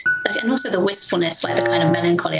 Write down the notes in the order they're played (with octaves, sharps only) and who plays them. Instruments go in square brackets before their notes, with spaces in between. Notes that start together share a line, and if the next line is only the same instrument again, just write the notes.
[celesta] F#6
[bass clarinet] A#2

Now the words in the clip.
like, and also the wistfulness, like the kind of melancholy.